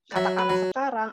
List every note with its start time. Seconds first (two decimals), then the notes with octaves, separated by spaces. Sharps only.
0.12 D5
0.16 F#3 E5
0.38 B4
0.50 F#3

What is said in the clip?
katakanlah sekarang